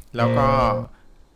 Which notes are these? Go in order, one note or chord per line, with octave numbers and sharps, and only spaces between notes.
A#2 C5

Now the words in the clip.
แล้วก็เอ่อ